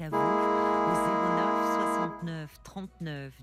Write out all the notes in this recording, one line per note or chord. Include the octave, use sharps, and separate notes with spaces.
G#3 A#3 E4 G#4